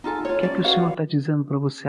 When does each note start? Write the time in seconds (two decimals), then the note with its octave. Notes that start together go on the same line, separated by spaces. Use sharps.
0.04 D#4 F4 A4 G#5
0.25 F4 C#5
0.43 C#4 D5
0.64 F#4 B4 C#5 F5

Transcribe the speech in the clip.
O que é que o Senhor está dizendo para você?